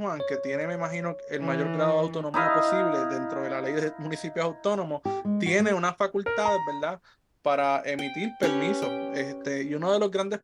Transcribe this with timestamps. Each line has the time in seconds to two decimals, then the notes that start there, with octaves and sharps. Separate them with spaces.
0.20 C#5
1.40 E3
2.34 D#4 E4 D#5 F5
5.05 G4
5.25 G#3
5.46 F#4
5.60 A3
6.26 A#4
6.45 A#5
7.99 G5
8.43 C#4 G4 B4 C#5
8.82 G5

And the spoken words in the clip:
Juan, que tiene, me imagino, el mayor grado de autonomía posible dentro de la ley de municipios autónomos, tiene unas facultades, ¿verdad? para emitir permisos. Este, y uno de los grandes